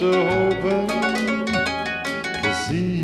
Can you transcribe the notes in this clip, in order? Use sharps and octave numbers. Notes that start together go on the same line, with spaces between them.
C#4 C#5 F#5
G#4
C#4
G#4
C#4 D#5 G#5
C#5 F#5
F#4
B4 D#5
C#4 C#5
F#4
C#5 F#5
C#4 D#5 G#5
F#4
C#4
F#4
G#5
C#4 F#5 B5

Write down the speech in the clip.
a hoping to see